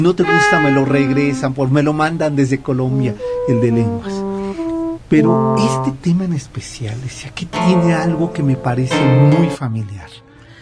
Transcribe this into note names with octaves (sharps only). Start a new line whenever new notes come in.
G#4
C4
G#3
B4
A#3
G3
E4
C3 A3
F3 F#3 A3
D3 D#3 F3 A4 C5
C#3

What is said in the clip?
no te gusta me lo regresan pues me lo mandan desde Colombia el de lenguas. Pero este tema en especial decía que tiene algo que me parece muy familiar